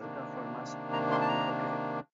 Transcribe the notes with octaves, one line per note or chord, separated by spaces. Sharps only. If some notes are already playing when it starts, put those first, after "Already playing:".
Already playing: C3 D#3 A#3 D4
A#5
C6
A5
A#5